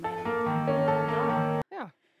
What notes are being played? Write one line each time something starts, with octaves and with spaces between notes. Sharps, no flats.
A4
A#3
D#3
C#4
A4
A#3
D#3